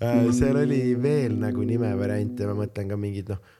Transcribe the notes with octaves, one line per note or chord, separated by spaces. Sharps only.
B2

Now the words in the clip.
seal oli veel nagu nimevariante, ma mõtlen ka mingid noh,